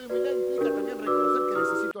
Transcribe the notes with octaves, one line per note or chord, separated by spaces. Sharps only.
F#4 B4 D5
D4 G4 A#4
F#4 B4 D5 D6 E6
E4 G4 B4 D#6 F6